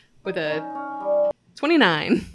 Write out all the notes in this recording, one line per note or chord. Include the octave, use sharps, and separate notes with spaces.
D#4
D#4
C#4
C#4
G3